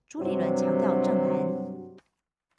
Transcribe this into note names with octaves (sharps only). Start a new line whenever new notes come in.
G2 C3 F#3